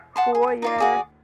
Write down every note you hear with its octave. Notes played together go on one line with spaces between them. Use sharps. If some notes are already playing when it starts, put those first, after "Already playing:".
F#5 A5 C6
G#4
D#4 F4 D5
F#4 G#4 D5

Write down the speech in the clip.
Foi, é.